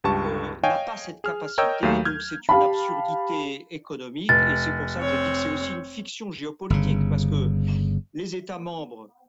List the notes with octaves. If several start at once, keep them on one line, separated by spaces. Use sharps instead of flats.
C#2 G2 G4 A5 C#6
C#5 D#5 F5 G5 G#5
G#4 F6
A#4 C#5 D#5 G5 E6 G6
D#2 F#3 A3 F5
F6 G6 G#6
G4 F5 A5 B5
F1 A6
C4 C#5
G1 C#3